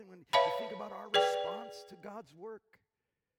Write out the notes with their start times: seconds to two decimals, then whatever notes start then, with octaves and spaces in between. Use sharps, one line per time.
0.33 B4 C#5 E5 F5 A5 B5
1.14 G#4 B4 D5 G5